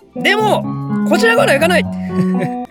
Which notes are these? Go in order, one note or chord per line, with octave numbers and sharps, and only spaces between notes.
B3
C#2
C#3
G#3
B3
C#2
F#2
F#2
F#3
B3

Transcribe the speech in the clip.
でも、こちらから行かない